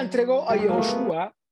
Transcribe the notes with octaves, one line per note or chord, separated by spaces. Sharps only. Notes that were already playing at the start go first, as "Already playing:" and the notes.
Already playing: F#3
G3
G#3
A#3
A3
B3